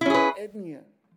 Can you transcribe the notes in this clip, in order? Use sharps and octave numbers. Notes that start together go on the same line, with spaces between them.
C#4 E4 G#4 B4